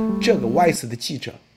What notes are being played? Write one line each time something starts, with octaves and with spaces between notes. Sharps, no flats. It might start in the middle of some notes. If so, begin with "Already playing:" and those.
Already playing: A3
G3